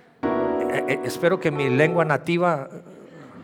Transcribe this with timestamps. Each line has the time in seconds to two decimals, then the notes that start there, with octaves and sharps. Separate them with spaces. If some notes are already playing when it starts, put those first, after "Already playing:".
0.23 A#3 B3 D4 E4 F#4 A#4
1.52 F#4 A4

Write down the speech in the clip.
Eh, espero que mi lengua nativa,